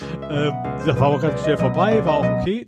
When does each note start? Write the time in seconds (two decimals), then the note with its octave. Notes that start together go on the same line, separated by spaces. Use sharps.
0.01 C#2
0.22 E5
0.33 B2 F#3 B3
0.44 F#5
0.64 C#2 F5
0.80 C5
0.96 B2 F#3 B3 B4
1.12 C5
1.27 C#2 D5
1.44 D#5
1.59 B2 F#3 B3 D#5
1.76 D#5
1.91 C#2 D5
2.07 D#5
2.22 B2 F#3 B3 D#5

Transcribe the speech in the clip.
Ähm, das war auch ganz schnell vorbei, war auch okay.